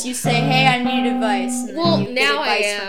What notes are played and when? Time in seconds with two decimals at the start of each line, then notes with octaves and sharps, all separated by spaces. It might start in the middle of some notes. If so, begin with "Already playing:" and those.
0.24 D#3 A3 F5 F#5
0.84 B3 C5 G5
1.84 C3 G3 D4 A#4